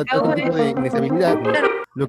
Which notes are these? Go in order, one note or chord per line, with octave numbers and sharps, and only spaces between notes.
A#3
C4
C4
A#3
C4
A#3
C4
D#4 G4
G#4 C5
G4 A#4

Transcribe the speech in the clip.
otro tipo de inestabilidad. Lo